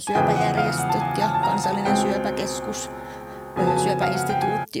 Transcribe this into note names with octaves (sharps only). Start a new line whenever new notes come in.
G#5
E2 C#3 F3 G#3 B3 G5
F#5
F5
F#5
A5
G#5
A5
A5
A#5
A5
C#2 B2 G#3 C4 G5
F2 C#3 F#3 B3 G#5
A5
G#5
F5
F#5
G5
G#5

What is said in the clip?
syöpäjärjestöt ja kansallinen syöpäkeskus, syöpäinstituutti,